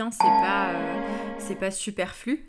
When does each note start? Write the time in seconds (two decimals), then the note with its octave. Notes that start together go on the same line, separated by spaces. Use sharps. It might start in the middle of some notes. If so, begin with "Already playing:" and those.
0.20 G#3 A#3 C#4 A5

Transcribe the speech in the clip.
Hein. C'est pas, euh, pas superflu.